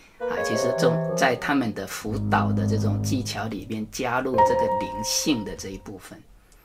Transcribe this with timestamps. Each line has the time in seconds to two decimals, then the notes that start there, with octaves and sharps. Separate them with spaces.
0.21 A#3 B4
0.37 G#3 C#5
0.53 C3
0.77 E3
1.09 F#2 F3
2.04 G#1
4.34 C5 A#5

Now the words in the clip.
啊，其实这种在他们的辅导的这种技巧里边加入这个灵性的这一部分